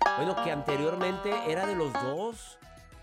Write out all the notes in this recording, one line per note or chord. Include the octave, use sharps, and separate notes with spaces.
A#5
G3 G#5
A#3
G3
G3
A#3
D#4
C#4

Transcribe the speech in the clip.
bueno, que anteriormente era de los dos.